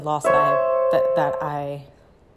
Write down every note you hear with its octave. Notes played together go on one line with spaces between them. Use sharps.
C5 C#5 E5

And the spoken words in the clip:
loss that I have that that I